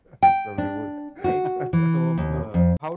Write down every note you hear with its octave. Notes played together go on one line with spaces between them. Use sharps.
G5
D4
F#4
E3
D#2
F2